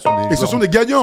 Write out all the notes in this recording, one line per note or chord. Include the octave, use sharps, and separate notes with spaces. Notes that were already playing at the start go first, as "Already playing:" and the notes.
D#5 A#5